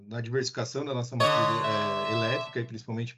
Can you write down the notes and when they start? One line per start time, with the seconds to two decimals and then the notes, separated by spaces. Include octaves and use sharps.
1.20 D3 C#5 D#5
1.64 E5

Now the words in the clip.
na, diversificação da nossa matriz é, elétrica e principalmente